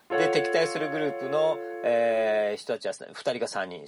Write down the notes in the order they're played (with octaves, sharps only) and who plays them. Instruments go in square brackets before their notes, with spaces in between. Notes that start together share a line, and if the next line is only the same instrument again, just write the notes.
[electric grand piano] F4 A4 C#5 F#5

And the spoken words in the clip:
で、敵対するグループの、えー、人たちは2人が3人。